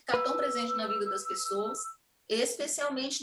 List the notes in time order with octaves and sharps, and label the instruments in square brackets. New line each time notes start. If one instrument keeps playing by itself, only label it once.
[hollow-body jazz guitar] B4 [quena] E6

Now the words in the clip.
está tão presente na vida das pessoas, especialmente